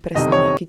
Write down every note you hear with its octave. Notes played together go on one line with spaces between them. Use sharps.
G1 F2 C3 D#3 G3 D#5
C#5